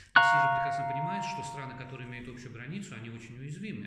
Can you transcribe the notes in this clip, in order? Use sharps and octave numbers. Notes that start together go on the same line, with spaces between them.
F5 A#5 C#6 F#6